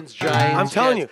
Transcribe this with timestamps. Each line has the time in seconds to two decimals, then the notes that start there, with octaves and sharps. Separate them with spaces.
0.21 F#3
0.27 C3
0.33 A#2
0.40 C#3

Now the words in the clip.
Giants. I'm telling Jets.